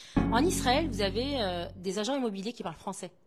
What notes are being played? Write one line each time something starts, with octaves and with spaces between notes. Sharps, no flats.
F#1 F3 A3 C#4